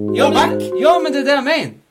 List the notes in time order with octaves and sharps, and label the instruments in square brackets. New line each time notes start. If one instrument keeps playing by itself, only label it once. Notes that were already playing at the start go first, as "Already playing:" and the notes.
Already playing: [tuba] G#2
[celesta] F#4
F#4
C5
F#4
C5
C5